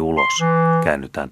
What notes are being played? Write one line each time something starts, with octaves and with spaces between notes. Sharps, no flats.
C6
E3